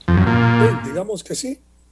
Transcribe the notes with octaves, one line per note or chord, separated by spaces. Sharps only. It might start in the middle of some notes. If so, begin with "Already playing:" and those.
F2
F#2
A#2